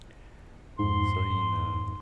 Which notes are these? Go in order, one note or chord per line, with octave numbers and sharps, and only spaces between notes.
F2 G#2 C6